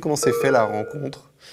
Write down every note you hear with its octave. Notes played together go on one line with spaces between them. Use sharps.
A#4
G#4
A4
C5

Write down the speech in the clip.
Comment s'est fait la rencontre?